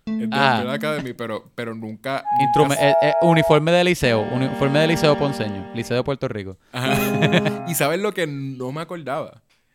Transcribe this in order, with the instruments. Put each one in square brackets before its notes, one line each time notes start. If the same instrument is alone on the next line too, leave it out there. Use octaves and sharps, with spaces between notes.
[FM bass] A3
[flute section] G#5
[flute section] A#4 G#5 [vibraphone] E5
[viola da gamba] G3 A#3
[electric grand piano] C3 F5 D#7 [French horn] G#3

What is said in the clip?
Es de Ah. Umbrella Academy, pero, pero nunca... nunca eh, eh, uniforme de liceo, uniforme de liceo ponceño, liceo de Puerto Rico. Ajá. y sabes lo que no me acordaba.